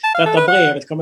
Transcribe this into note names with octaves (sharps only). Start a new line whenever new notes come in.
A5
F5
A4
B4
F#5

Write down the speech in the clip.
detta brevet, kom